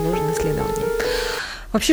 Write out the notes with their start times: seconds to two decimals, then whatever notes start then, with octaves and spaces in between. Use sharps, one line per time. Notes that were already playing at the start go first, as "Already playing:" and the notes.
Already playing: G#4
0.13 A4
0.37 A#4
0.60 A4
0.82 A#4
1.04 B4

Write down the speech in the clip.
ложное следование. Вообще,